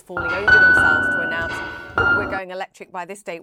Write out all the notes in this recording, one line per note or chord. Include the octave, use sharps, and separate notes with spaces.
F6
F#6
F6
F6